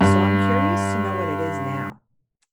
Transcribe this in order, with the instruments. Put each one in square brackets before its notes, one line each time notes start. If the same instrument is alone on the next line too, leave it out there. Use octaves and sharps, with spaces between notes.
[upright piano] G2